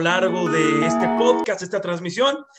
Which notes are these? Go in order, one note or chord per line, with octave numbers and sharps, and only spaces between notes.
A#3
G#4
E4 D#6 F#6
A#3 D#6 F#6
A#3 E5 G#5
G#4 F#5 A#5
E4 A#5 C#6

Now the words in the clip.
largo de este podcast, esta transmisión.